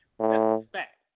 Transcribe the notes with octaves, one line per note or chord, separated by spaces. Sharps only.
A2